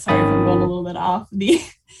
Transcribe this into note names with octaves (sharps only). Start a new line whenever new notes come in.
G#1 D#3 C#4 B5 D#6 A6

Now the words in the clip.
Sorry if I'm going a little bit off the